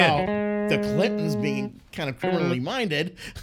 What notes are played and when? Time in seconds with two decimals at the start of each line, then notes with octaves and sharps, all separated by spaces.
0.18 F#3
0.27 G#3
2.24 F#3
2.40 F3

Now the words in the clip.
about the Clintons being kind of criminally minded,